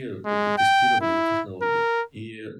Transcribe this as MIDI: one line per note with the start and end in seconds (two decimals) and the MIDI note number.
0.25 0.53 56
0.58 0.97 79
1.01 1.41 64
1.62 2.02 70